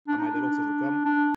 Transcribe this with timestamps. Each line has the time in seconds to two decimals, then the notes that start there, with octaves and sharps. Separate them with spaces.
0.08 D4
0.19 D#4
0.27 D4
1.05 D4